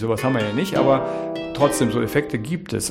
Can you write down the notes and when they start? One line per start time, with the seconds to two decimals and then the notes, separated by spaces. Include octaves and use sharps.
0.18 F#4 G#4 A4
0.40 A#4
0.75 E3 G3 A#3 G#4
1.35 E5
1.60 C4 D#4 G4